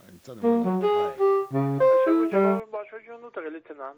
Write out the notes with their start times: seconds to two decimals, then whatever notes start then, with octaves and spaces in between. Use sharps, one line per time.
0.43 A#3
0.64 F#3
0.82 G#4
1.19 G4
1.53 C#3
1.80 C5
2.06 E4
2.32 G3